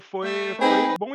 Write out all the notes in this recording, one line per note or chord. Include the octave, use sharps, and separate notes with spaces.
A3 E5
C4 D#4 G#4 B4 B5